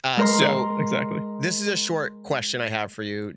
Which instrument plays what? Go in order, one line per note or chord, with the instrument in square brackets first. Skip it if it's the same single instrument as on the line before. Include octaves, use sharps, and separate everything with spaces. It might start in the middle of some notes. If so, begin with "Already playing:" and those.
[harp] G#3 A#4 C6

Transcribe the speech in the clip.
Uh, so, yeah, exactly. This is a short question I have for you.